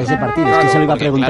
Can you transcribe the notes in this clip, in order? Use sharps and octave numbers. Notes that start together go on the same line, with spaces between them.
C4
G#3
G#4
E4
G4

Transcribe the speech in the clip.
ese partido, es que se lo iba a preguntar